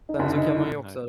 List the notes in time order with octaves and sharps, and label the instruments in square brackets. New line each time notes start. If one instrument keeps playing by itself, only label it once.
[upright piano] D#4
[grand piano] F#1 F#2 D3 [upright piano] D4
[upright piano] D#4
E4